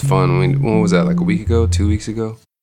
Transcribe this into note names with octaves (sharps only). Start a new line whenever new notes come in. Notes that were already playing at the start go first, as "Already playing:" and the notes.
C#3
F3
F2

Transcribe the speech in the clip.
fun. When, when was that? Like a week ago? Two weeks ago?